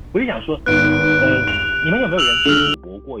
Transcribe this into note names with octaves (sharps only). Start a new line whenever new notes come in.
G#1 B3 F#6 D7
F7
E6 F7 F#7
D3 F6 F7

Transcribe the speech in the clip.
我就想说，呃，你们有没有人去赌博过？